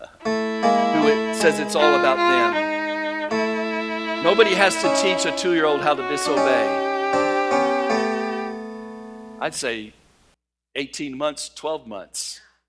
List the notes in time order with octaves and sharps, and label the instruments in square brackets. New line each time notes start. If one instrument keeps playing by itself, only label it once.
[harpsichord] A3 [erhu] E4
[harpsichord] G#3 A#3
A3
G#3
[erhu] F4
F4
D#4
[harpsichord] A3 [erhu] E4
[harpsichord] C#4 D#4
[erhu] F4
F#4
[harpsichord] D4
[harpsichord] C#4 D#4 [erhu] G4
[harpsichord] C4 D4
B3 C#4
A3 B3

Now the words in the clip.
who it says it's all about them? Nobody has to teach a two year old how to disobey. I'd say 18 months, 12 months.